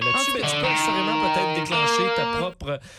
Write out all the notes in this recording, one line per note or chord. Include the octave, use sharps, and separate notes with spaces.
C#5
D3
D#3
A#3